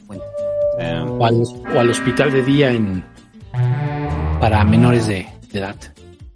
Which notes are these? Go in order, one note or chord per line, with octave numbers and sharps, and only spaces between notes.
D5
B2
G3 G#3 A#3 C4
B2
D3
D#2
F#2
E3
B2